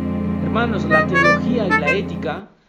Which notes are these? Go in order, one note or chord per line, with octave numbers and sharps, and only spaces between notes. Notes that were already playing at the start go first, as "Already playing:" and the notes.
Already playing: F2 D3 F3 G#3 C4
D#5
C#5
D5
A4
C5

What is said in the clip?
Hermanos, la teología y la ética